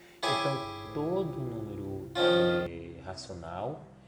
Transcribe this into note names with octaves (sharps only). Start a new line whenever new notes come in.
E4 G4 G#4 C#5 G#5
D#3 F3 C#4 F4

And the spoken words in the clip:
Então, todo número é, racional